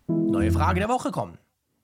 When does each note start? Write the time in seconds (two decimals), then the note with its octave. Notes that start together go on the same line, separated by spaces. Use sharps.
0.09 E3 G#3 B3 E4
0.41 F2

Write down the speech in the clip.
neue Frage der Woche kommen.